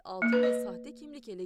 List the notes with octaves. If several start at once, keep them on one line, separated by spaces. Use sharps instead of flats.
A#3
B4
D#5